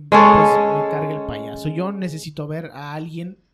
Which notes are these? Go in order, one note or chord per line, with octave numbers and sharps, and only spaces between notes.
G#3 C#4 A4 C#5